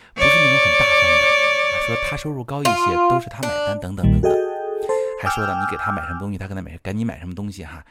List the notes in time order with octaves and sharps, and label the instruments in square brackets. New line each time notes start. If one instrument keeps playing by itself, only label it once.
[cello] C#5 D5
[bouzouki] F4
D4
[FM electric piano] B1 A#2 D#3 G3
F#4 G#4 A4 D#5 G5
A4 C5
G5 G#5 D6 E6 F6 G6